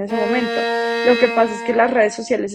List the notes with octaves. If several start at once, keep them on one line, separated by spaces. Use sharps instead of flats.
A#3